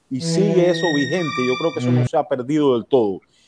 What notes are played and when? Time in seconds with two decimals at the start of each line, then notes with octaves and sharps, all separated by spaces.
0.18 E3
0.61 A#6
1.12 D6
1.73 B2